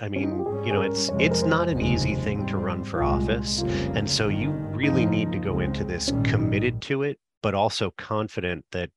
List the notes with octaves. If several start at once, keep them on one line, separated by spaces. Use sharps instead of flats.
C#4
D#4
F4
G4
G#2 G3 C#4 G#4
G#4
A#4
F2 C3 F3 G#3 C#5
C5
A#4
C5
F1 D#2 C#3 G#3
G#2 G3 C4
C2 A#2 G#3 F4
F1 F2 C#3 G3 A#3 F4
G1 G2 D#3
D#2 C#3 F3 A#3 D#4
C#2 C#3 G#3 C4
A#1 G#2 D#3 G3 C#4
D#4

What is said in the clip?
I mean, you know, it's it's not an easy thing to run for office, and so you really need to go into this committed to it but also confident that